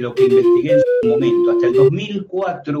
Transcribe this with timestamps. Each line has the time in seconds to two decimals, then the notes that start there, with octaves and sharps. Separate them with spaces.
0.17 G4
0.30 G4
0.43 F4
0.68 C5
0.85 B4
1.03 A4
1.21 F4
1.73 G4